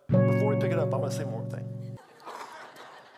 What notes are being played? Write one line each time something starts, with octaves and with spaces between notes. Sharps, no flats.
A#2 C#3 F#3 C#5